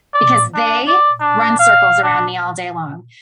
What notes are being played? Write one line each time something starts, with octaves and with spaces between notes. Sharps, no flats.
D5
D4
D5
D4
F5
D4